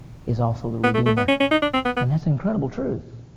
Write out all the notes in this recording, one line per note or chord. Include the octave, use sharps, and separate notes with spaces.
B3
A3
A3
B3
C#4
C#4
D#4
D4
C4
B3
B3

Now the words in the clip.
is also the Redeemer. And that's an incredible truth.